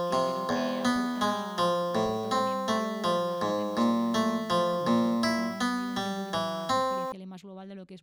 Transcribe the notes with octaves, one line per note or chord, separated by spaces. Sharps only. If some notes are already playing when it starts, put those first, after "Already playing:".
Already playing: F3
C3
E2
B3
G#3
F3
A2
C4
A3
F3
G#2
A#2
A3
F3
A#2
E4
B3
G3
E3
C4